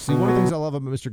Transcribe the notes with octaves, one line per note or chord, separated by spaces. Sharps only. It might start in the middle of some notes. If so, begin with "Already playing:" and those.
B2
F#3 B3